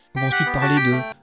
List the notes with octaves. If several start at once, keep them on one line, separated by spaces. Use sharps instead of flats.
G4 G5
G4 F#5
B3
F#4 A5
G4 G5
A3